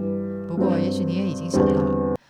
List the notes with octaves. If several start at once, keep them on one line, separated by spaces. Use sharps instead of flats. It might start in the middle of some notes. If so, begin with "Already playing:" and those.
Already playing: G2 E3 G3
G2 F#3 C4
E2 D3 G3 C4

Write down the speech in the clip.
不过，也许你也已经想到了，